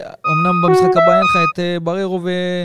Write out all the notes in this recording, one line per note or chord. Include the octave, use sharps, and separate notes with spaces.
D#6
F#4
E5
D#6